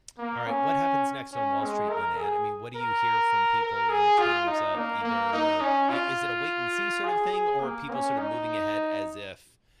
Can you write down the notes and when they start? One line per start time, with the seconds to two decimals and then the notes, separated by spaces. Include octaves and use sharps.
0.18 A#3
0.47 C#4
1.32 C#4
1.61 G#3
1.90 A#4
2.18 G#4
2.76 A#4
3.61 A#4
3.90 G#4
4.18 F4
4.47 D#4
4.75 A#3
5.04 A#3
5.33 D#4
5.61 C#4
5.89 F4
7.04 G#4
7.32 G#4
7.61 A#3
7.90 C#4
8.18 D#4